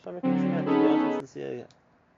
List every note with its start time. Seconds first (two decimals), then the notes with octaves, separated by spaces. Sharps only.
0.23 D3 F#3 C4
0.65 B3 C#4 D#4 G#4 A4 B5